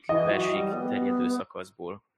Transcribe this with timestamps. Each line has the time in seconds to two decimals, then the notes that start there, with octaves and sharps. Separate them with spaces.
0.09 E3 D#5
0.30 F#3
0.51 G3
0.73 B3